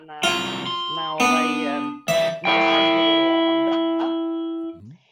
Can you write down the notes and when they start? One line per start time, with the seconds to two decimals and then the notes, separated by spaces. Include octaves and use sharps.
0.23 C2 F#3 F4
0.67 C6
1.20 B3 D4
2.08 E3 G3 E5
2.45 E4 G5